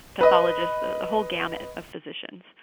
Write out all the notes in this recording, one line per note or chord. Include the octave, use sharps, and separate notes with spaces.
B4 D#5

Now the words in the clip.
pathologists, the, the whole gamut of physicians